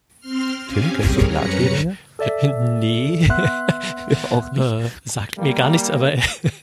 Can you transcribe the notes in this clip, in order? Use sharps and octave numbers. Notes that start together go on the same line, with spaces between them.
C4 C6 F6
C4 C#4 G4 F5 G#5
G3 C4 G#4 A#4 C#5
F#2 C#4 B4 A#5 C#7
A4 D5 E5
B3 E5 C6 F#6
G3 A#3